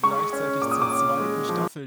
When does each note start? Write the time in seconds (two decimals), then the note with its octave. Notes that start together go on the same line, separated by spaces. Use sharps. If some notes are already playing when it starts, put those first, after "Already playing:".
0.03 G#3 C#6
0.33 C#4
0.62 A#2 D6
0.71 D#6
0.82 D6
0.90 C#4
1.20 G#3
1.49 F3